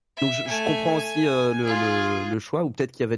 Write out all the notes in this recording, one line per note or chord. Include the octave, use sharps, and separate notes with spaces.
E5
A3 G#5
G#5
F4 G#4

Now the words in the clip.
Donc, je, je comprends aussi euh, le, le le choix, ou peut-être qu'il y avait